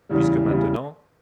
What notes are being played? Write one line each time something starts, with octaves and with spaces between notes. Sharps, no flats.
E2 C#3 E3 G3
E2 C#3 E3 G3